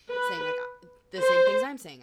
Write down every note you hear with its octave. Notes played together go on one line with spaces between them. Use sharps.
B4
C5